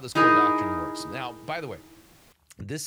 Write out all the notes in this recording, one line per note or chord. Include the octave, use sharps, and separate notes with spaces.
D#4 E4 G#4 A#4